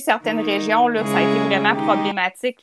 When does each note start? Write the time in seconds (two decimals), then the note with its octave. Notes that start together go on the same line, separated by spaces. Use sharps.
0.24 D#3 A#3 D#4
0.99 C#3 G#3 C#4 E4 G#4
1.73 D#3 G#3 D#4 G4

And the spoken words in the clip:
certaines régions là, que ça a été vraiment problématique.